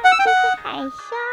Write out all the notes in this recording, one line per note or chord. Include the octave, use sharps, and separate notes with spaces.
F#5
E6
G5
F#5